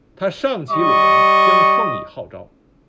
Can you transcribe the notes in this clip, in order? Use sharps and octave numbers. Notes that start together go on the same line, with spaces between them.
G3 D#5 C#6